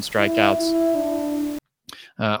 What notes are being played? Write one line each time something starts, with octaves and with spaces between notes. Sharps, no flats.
E4
E4
D4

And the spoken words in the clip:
strikeouts. Uh,